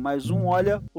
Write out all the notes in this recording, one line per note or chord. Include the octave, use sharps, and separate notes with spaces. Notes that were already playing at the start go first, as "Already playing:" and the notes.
Already playing: C2
A#2 F3
D2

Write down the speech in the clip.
mas um olha o